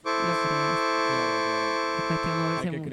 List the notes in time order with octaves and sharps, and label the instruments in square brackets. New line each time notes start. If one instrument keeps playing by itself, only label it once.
[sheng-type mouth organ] E4 A4 C5 C#6 D6